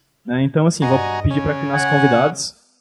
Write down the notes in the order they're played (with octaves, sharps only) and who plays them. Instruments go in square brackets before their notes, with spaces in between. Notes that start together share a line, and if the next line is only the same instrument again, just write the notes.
[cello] G2 D#5 [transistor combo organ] F#4 G#5 A#5
[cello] C#3 [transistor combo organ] C#4
[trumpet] F#5 [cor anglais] G#5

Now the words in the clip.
Né? Então, assim, vou pedir para que nossos convidados,